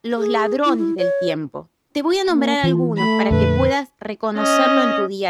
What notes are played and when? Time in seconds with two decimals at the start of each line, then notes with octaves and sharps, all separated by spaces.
0.18 G#4
0.65 E4
0.78 E4
0.98 C#5
2.29 A#3
2.64 E3 F4
2.97 A3 B5
3.31 F2 A#2 D3 B4
4.37 C#4 D#5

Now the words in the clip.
los ladrones del tiempo. Te voy a nombrar algunos para que puedas reconocerlo en tu día